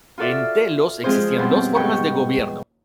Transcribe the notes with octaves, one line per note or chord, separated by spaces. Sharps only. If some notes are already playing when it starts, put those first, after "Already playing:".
F4 F#4 A4 D5 E5
F3 G#3 C4 F4 G#4 C5
F#2 B2 F3 G3 C5
G#2 B3 G5 C#6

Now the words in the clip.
en Telos existían dos formas de gobierno,